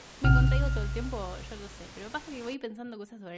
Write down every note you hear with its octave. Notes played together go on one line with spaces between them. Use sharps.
A1 C3 F6